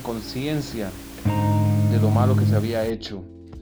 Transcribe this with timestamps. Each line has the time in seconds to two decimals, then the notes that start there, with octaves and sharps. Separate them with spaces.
1.25 G#2 D3 D#4 C5 A#5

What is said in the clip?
conciencia de lo malo que se había hecho